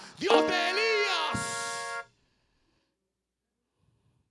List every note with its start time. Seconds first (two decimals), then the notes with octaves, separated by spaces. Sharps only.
0.30 A#3 D#4 A#4 C#5 F5